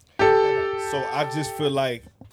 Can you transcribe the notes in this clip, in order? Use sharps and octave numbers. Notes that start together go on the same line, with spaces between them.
G4 A4